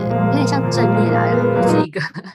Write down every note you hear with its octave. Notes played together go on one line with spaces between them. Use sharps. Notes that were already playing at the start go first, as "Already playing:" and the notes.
Already playing: A#2 F3 G#3
A#3
G#3
A#2 F3 A#3
A#3
G#3
A#3
B3
A#2 F#3 A#3
D#4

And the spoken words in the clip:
有点像正念啊，然后就是一个